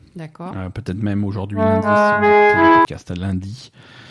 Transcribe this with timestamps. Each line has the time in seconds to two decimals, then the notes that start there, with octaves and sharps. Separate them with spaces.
1.54 A3
1.82 G#3
2.21 G#4
2.56 E4